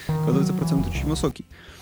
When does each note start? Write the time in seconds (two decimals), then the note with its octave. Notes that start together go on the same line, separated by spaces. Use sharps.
0.09 D#3
0.33 F#3
0.61 E3
0.78 F1
0.95 C2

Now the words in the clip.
Оказывается, процент очень высокий.